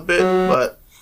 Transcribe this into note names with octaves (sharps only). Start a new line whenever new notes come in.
F#3